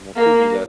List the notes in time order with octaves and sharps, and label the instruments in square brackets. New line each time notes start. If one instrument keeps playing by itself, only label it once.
[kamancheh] A#3